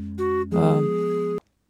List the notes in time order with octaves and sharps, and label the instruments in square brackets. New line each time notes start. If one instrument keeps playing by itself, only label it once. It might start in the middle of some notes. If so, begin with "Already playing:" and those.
Already playing: [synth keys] F2 G#3 C#4
[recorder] F#4
[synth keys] F3 G#3 B3 [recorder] G#4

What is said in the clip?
ö,